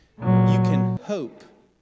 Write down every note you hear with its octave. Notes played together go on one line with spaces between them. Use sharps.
A#2 F#3